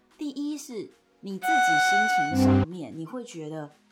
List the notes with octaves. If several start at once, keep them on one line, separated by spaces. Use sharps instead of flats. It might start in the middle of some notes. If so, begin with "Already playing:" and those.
F#5
G2 C4